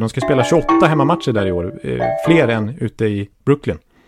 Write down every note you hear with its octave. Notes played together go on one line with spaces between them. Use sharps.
D4 F#4 E5
B4 D5 D#5 G#5
E4 G4 B4 G5 C#6
D5
D5 E5 G5
D#4 F#4 A4 D5